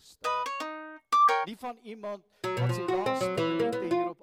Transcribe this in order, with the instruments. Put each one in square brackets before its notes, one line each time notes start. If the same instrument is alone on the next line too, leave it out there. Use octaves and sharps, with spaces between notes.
[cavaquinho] B4 D#5 B5
C#5
D#4
D6
A#4 C#5 G5
[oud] F#3
B2
F3
F#4
C4
F#3
E3
A#3
B3
F4